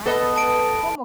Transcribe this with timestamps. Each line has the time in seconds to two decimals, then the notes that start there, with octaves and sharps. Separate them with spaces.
0.06 B3 A4 B4 D#5
0.36 A5 D7